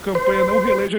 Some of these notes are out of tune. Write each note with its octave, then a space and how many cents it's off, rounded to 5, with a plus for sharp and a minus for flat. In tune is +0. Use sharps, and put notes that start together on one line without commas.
C5 -25